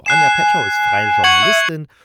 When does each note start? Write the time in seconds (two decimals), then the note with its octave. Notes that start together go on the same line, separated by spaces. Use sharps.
0.06 G#5 F#6 C7 E7
1.23 F#5 C#6 G#6 C#7 F#7
1.43 E5